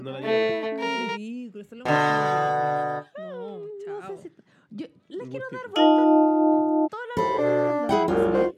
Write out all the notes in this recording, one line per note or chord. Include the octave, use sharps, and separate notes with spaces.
A3
A#4
B2 D3
D#4 F4 D#5 F5 A5
D#2 A2 A4 C5 B5
B2 D4
E4 G#4 F#5 G5
C2 F#2 F4
D#3 F#4 C5